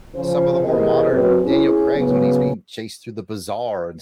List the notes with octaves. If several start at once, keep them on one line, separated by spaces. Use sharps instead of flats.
C#3 F3 F4 G#4 C5
E2 C3 G#4 A#4 C5 D#5
F#2 F#3 C4 B4
C#4 E4 G#4
C#3 F#3 B3